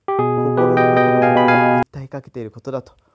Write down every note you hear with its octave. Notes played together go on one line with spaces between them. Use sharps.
G4
B2 G#4
B2
B2 G4 B4
B2 D#5 G5
B2 D#5 G5
B2
F5 G#5
B2 B5
F5 G#5
B2